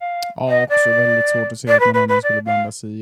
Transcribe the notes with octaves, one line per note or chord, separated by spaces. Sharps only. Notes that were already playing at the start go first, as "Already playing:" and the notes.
Already playing: F5
D#5
D5
D5
B4
B4
B4
D5
F5